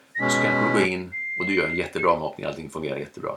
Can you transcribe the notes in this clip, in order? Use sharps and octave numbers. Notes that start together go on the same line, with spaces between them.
A#6
B2 G#3 C#4 B6
C7
C#7